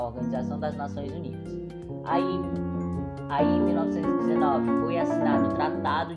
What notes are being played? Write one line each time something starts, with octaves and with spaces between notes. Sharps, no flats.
E3 A#3
G2
G2
G2
G3
E3
F3
F3
C#3
F3 C#4
F2
F2
F2
C#3
C#3
F2 A#3 D4
G3
G3
F3 C#4
A#3
F3
C#4
F3
A#3
A#2 C#4
F3
D4
A#2 E4
A#3 D4
G2 C#4 E4
F3
G2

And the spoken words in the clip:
Organização das Nações Unidas. Aí, aí em 1919 foi assinado o Tratado